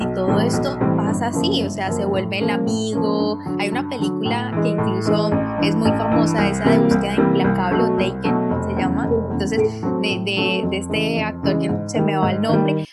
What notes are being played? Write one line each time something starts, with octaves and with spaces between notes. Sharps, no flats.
B1
A2 E3 G3 C4
B1
A2 E3 G3 C4
G1
F#2 C#3 F3 A#3
G1
F#2 C#3 F3 A#3
A2
F3 A#3 C#4
A2
F3 A#3 C#4
G2
D3 F#3
G2
D3 F#3
A2
E3 G#3
A2
E3 G#3
A1
G2 E3
A1
G2 E3
C2
C3 E3 G3 A#3
C2
C3 E3 G3 A#3
C2
B2 F#3 A3
C2
B2 F#3 A3
F1
E2 C#3
F1
E2 C#3
A2
F#3 A3 C4
A2
F#3 A3 C4
F2
C#3 E3 G#3
F2
C#3 E3 G#3
G#2
D#3 G3
G#2
D#3 G3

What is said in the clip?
y todo esto, pasa así, o sea, se vuelve el amigo. Hay una película que incluso es muy famosa, esa de búsqueda implacable o Taken, se llama, entonces, de, de, de, este actor que se me va el nombre,